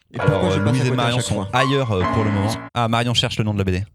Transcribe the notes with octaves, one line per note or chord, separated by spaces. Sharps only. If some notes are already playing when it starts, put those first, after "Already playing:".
D4 A#4 B4 C#5
C6 C#6
A#1 C#4 E5 C6